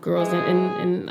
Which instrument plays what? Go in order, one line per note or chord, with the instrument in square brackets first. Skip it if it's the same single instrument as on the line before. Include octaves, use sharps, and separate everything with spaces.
[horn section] G#2 E3 G#3 G#4